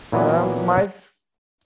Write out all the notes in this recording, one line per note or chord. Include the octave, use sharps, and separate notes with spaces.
A#2 E3 F#3 B3